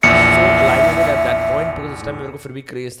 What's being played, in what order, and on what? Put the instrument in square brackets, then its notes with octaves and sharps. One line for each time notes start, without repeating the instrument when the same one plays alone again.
[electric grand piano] A#1 E2 [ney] E5 [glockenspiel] C#7